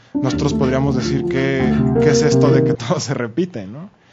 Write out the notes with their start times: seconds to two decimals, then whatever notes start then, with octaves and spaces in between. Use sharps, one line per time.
0.15 D4
0.32 D#2
0.51 A3
0.69 A3
0.87 D2
1.05 F3
1.23 F3
1.41 F3
1.60 D2
1.77 C3
1.95 A#3
2.13 A#3
2.32 C3
2.50 D#3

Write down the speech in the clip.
nosotros podríamos decir que, ¿qué es esto de que todo se repite, ¿no?